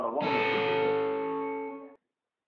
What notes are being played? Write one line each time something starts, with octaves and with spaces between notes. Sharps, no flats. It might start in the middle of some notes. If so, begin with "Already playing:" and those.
C#4 A4